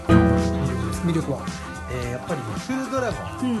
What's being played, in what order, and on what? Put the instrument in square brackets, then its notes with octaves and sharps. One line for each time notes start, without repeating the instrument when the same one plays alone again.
[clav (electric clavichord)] A#1 A2 [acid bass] E2 [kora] E3 D#5 G5 [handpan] F#3 B3